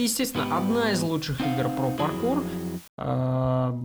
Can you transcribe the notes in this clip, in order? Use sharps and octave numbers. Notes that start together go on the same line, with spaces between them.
G#2 B3 G4 B4
C4 D#4 C5 D5 F5 F#5
F2 F#3 E4 G#4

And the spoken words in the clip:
естественно, одна из лучших игр про паркур. Э,